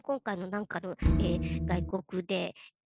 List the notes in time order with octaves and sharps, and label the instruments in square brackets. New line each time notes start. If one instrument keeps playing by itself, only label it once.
[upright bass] D#2 E3